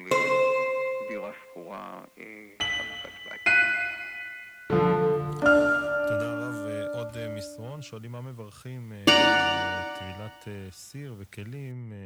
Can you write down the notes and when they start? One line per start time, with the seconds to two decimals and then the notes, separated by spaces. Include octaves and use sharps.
0.11 C5
2.60 B6 F#7
3.46 F#6 B6 C7 D#7
4.70 D3 F3
5.42 D4 F6
9.07 D5 F#5 A#5